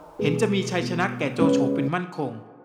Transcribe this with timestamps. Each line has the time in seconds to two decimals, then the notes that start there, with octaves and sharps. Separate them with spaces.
0.19 B2 G#3 B3 G#4 B4
0.79 B2 G#3 B3
1.39 G#3 C#4 B4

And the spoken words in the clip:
เห็นจะมีชัยชนะแก่โจโฉเป็นมั่นคง